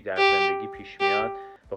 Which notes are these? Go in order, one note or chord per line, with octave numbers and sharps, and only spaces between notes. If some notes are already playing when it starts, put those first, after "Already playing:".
G4
G4